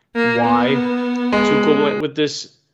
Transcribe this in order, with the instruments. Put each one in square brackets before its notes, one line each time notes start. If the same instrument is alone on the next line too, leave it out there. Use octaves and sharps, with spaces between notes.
[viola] A#3
B3
[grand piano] G#3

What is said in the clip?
why Tuchel went with this